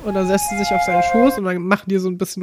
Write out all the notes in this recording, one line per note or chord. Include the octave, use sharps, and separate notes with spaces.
G#5
F5
C5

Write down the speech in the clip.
Und dann setzt sie sich auf seinen Schoß und dann machen die so ein bisschen